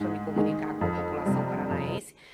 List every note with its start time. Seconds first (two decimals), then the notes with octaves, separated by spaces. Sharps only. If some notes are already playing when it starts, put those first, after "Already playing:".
Already playing: G#2 G#3
0.36 D#3 G#3 D#4
0.81 F2
1.26 C3 G3
1.71 F2